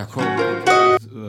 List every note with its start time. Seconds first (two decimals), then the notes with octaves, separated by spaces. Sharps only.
0.19 F#3 C#4 F#4
0.37 F4 A#4 C5
0.66 F#4 D#5 E5 F#5